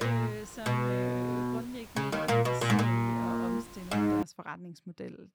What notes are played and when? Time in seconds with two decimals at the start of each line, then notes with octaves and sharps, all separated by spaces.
0.01 A#2
0.66 B2
1.96 C#3
2.12 D#2 D#3
2.28 A#2 A#3
2.45 B2
2.61 A#2
2.70 G#2
2.79 A#2
3.91 G#2